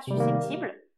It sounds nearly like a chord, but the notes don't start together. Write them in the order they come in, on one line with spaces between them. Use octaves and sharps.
C3 G3 A3 D#3 A#3